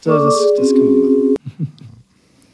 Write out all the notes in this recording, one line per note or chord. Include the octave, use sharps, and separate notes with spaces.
A#3 A4 D5 C#6 D6
G#4 D5
C4 C#4 F#4 G#4